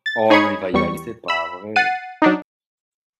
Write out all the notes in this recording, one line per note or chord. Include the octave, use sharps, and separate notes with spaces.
A6
D#4 G#4 C#5 B5 G#6 C#7
E2 G3 C#6
B5 E6
F#5 A6 C7 D#7
F#3 D4 D#4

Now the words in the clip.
Oh non, il va y aller, c'est pas vrai.